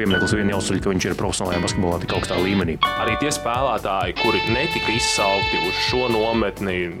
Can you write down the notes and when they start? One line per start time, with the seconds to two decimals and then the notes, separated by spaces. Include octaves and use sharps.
0.11 G#1 G2 A3 F#6 F#7
1.52 F2 G3 D#4 B4
2.09 C2 F#2 G3
2.33 B2 F3 G#4
2.83 D5 F#5 C#6
4.16 A4 A5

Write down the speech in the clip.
piemineklis vien jāuzsver, ka viņš ir profesionālajā basketbolā tik augstā līmenī. Arī tie spēlētāji, kuri netika izsaukti uz šo nometni,